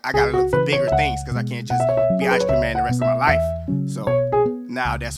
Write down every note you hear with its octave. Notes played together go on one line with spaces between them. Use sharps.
C#2 G#4
F#4
C#3 E3 B4
C#5
E5
C#2 F#5
B2 G#3
B2 F#5
E5
C#5
E5
F#3 C#4
G#4
B4
C#5
C#2 E5
F#5
B2 B3
E5
E2 E5
C#3 F#3 C#4
B2 C#5
G#4
B3
C#2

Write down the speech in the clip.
I gotta look for bigger things because I can't just be ice cream man the rest of my life. So now that's